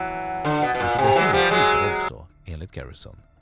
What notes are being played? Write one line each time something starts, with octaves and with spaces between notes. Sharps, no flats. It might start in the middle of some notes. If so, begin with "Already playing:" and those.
Already playing: E3 F#3
D3
B2
B2
A#2
C3
E3 F#3
G#3
F3 G3
F#3 G#3